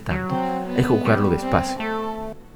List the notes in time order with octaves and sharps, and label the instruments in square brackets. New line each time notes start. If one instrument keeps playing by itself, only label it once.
[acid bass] F#3
[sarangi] C4
B3
[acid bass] G3
[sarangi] C4
[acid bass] A3 [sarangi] A4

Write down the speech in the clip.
tanto, hay que jugarlo despacio.